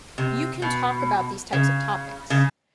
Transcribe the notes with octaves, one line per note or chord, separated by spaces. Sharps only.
C3
B2
C#3
C#3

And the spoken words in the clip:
you can talk about these types of topics.